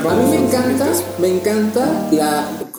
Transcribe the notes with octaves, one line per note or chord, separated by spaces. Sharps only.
G2 E3 A3 C4 F4
D#3 G3 A#3 D#4